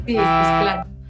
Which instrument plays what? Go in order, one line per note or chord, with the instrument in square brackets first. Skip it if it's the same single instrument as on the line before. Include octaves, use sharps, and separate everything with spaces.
[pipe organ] E3 [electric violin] E5 G5